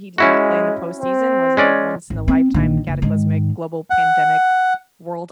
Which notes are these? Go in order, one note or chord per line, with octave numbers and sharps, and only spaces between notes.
G#3 C#4 E4 F#4
C4
G#3 C#4 D5
G#1
C4
A#1 D#3
F#1
G#2 D#3
F#5